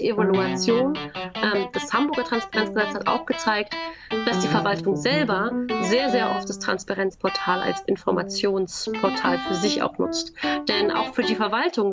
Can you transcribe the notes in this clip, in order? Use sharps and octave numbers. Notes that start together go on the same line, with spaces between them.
F#3
B2
C3
D3
D3
F#3
A3
B3
D4
D4
E4
G4
G3 E4
D4
E4
E4
E4
A3 G4
F#3
D3
E3
E3
D3
E3
F#3
B3
A3 F#4
E4
F#4
G3
G4
G3
A3
A4
C4 G4
A4
C4 G4
E4
D4
E4
D4 F#4
D4
F#4
E4
C4
D4 F#4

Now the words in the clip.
Evaluation ähm, des Hamburger Transparenzgesetzes hat auch gezeigt, dass die Verwaltung selber sehr, sehr oft das Transparenzportal als Informationsportal für sich auch nutzt. Denn auch für die Verwaltung